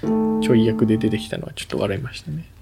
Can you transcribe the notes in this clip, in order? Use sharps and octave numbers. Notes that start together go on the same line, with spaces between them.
D#3 A3